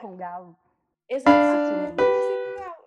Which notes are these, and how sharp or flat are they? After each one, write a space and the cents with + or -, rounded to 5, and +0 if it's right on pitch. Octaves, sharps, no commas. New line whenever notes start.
D4 +0 F5 -10 B5 +0
G4 -20 B4 +0